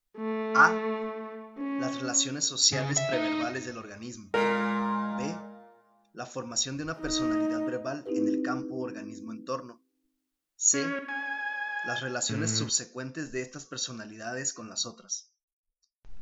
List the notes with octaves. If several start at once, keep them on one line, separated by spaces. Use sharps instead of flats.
A3
C#4
C#3
E5
D#4
A#2 G#3 A#4
D#4
C4 D#4 E4 G4 B4
C#4
G#5
A2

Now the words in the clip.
A. Las relaciones sociales preverbales del organismo. B. La formación de una personalidad verbal en el campo organismo-entorno. C. las relaciones subsecuentes de estas personalidades con las otras.